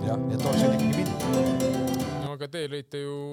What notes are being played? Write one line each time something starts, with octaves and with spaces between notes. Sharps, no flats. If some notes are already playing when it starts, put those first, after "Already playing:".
Already playing: E2 C3 E3
D2 D3 C4 D4
A3
C4
A3
D4
G4
E2 C3 E3 A4
C5
D5
C5
G4
G4
E2 D3 G4